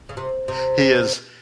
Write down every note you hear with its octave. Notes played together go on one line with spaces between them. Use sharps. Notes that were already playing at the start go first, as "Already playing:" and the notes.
C#3
C3
C3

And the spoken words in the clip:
He is